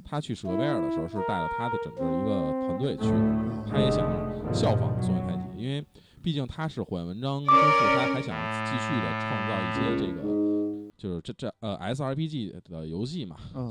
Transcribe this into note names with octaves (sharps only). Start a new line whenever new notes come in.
E4
A#4
C4
D2 A2 A3
F1 D3 G#3 A3
D#2 G#2 B2 D3 F3
F#2 F#3
C#4 A#4 D5 D6
A2
C#2
G#2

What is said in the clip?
他去史克威尔的时候是带了他的整个一个团队去的嘛，嗯。他也想效仿松野太己，因为毕竟他是火焰文章之父，他还想继续的创造一些这个 就是这这呃 SRPG 的游戏嘛，嗯。